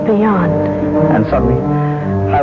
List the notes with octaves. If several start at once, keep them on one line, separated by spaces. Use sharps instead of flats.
G1
D#3
C2
D3
G2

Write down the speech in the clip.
beyond. And suddenly, I